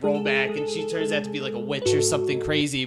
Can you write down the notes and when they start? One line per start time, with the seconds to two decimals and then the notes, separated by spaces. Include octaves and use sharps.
0.04 G#3 G#4
0.14 A4
0.25 G#4
0.36 A4
0.47 G#3 G#4
0.58 A4
0.68 G#4
0.79 A4
0.90 G#3 G#4
1.01 A4
1.11 G#4
1.40 G#3
1.82 B4
1.85 G#2 F#4 A4
2.31 G#2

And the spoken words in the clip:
roll back and she turns out to be like a witch or something crazy.